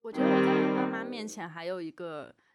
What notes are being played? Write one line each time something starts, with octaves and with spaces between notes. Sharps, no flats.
D#3 G3 C4